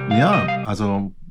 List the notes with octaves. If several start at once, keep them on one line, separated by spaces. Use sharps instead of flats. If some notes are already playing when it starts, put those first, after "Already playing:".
Already playing: C2 G3
F5
D#5
F5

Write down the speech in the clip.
Ja, also